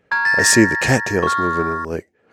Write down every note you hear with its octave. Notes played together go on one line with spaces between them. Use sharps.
A#5 C#6 F6 G#6
A6
A#6
C#6 F6